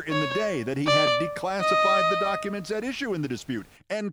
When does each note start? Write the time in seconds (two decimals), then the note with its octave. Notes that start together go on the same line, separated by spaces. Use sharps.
0.11 C#5
0.87 D5
1.61 D#5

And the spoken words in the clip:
in the day that he had declassified the documents at issue in the dispute. End